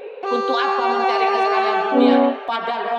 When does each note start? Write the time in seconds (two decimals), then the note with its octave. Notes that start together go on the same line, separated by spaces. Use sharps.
0.24 G4
1.93 B3 C#4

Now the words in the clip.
untuk apa mencari kesenangan dunia padahal